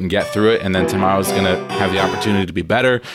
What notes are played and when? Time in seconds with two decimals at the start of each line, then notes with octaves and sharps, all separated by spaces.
0.20 D5 A5 C#6
0.76 G#1 B2 E3
0.99 C3 F#3
1.24 G3 B3 F5
1.70 B1 G2 F#4 G4
1.96 F#2 C#3 F#4 A4 B4 F#5